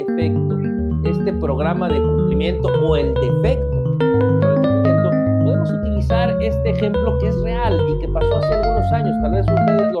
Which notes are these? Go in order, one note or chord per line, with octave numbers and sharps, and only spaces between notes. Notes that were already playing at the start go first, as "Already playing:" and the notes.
Already playing: G4
A#3
G2
D3
G3
A#3
D#2
D#3
F#3 G#4
A#3
D#2
D#3
F#3
A#3
D#2 A4
D#3
F#3
C#2
C#2
C3
B4
D#3 A#4
C#2
C#2
C3 B4
D#3
C#2
C#2
C3
D#3
C4 A#4
G#2
B4
D#3
G#3 C#5
C4
D5
G#2
D#3 D#5
G#3
C4
G#2
D#3
G#3
G#3
D2
C3
F3 C#5
G#3
D2
C3
F3
G#3
D2 B4
C3
F3
G1
G1
F#2
B4
D3 A#4
G1
G1
F#2 A#4
D3 D5
D#5
G1 E5
G1 F5
F#2
D3
A3
A#1
G#2
E3 E5
A3 F5
E5
D#5